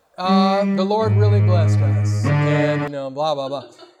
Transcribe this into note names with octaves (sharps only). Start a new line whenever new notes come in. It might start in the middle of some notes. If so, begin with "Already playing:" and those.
G3
G#2
D3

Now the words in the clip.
uh, the Lord really blessed us. And, you know, blah, blah, blah.